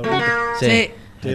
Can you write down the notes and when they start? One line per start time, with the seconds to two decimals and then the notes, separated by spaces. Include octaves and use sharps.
0.04 A3
0.11 F#4
0.19 A#3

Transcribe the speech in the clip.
Brunito. Sí. Sí.